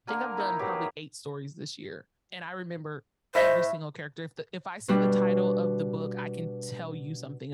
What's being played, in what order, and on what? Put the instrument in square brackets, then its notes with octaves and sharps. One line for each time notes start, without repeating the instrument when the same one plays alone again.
[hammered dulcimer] D3 A#3 A#4 G#5
D#4 E4
E3 F#3 G4 G#4
[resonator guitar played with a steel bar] A2 D#5 E5 [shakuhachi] C5
[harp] B2 G3 D4